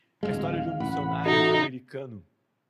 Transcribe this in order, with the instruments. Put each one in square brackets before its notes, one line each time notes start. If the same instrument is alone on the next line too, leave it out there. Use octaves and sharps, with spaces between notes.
[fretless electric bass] D1 B1 G#3 [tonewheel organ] F5
[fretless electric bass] A1 [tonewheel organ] F#5 B5
[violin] D#4 [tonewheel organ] F#4 A4 E5